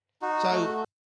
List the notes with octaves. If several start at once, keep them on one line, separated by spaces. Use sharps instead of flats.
D#4 F#4
A3